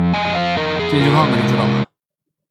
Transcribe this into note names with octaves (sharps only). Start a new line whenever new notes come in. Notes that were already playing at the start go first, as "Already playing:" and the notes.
Already playing: F2 F3
D#5 G#5
D#5
C5 F5
A#4 D#5
G#4
F4 A#4
C5
C3 G#3 F4 A#4 D#5